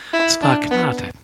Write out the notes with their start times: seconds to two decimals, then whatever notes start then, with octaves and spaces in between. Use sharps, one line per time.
0.13 E4
0.42 D4
0.71 B3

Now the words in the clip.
Es war Gnade.